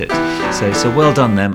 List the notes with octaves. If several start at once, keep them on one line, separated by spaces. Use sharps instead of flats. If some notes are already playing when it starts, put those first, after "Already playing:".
E3 B3 E4 G4
A2 F#3 B3 D4 G4
E3 B3 D4 A4
G3 D4 G4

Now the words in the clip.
it? So so well done them,